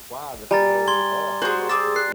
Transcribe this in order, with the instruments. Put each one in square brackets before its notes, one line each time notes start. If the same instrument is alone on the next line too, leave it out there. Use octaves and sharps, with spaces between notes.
[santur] G3 [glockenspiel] G#5 A#5 A6
[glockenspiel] C6 G#6 G7
[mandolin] F#4 G#4 [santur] C5
[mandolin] G#4 D6 E6 [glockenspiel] A6
[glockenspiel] F#6 C7